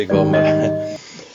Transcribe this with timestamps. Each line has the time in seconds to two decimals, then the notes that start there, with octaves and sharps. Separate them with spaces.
0.10 G#2 D#3 G3 D5
0.33 D#5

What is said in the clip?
ik wel, maar,